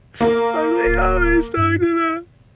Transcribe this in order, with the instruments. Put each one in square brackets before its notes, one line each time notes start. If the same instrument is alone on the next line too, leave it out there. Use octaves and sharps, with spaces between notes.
[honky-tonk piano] A#3
[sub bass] D1
G2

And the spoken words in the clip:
It's like we always talked about.